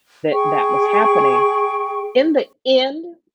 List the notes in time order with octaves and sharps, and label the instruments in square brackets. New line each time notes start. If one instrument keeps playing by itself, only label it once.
[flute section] G#4 G5 C#6